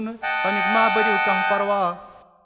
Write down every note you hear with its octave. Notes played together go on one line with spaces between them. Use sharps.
D#5 F#5 G5 A5